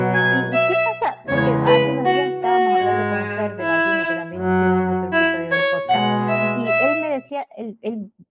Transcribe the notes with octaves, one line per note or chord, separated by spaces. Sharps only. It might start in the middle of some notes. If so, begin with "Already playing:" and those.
Already playing: B2 F#3
G#5
E5
E2 C#3 G#3 C#5
B4
F#4
F#4
G#2 G#3
E4
F#2 F#3
E4
C#5
B2 G#3 F#5
E5
E5